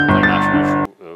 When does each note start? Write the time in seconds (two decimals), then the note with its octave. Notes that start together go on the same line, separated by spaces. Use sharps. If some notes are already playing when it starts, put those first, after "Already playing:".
Already playing: D3 G6
0.09 G1
0.23 A6
0.54 D3